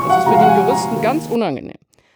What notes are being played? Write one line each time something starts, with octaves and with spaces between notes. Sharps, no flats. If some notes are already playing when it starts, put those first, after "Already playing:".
Already playing: C#3 F3 G#3 C#6
F#5
C#3 F3 G#3 A#5
F5
F#5
G#5
A#5
D#3 A#3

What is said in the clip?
Das ist für den Juristen ganz unangenehm.